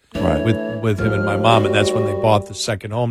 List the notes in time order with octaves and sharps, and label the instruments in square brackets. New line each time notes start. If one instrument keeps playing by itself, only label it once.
[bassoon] E3 [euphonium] A3 [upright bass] D4 [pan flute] C#5
[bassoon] D#2 [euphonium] F3 [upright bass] G#3 A3 [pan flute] F6
[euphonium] G3 [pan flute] F#4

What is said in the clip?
right. with with him and my mom, and that's when they bought the second home.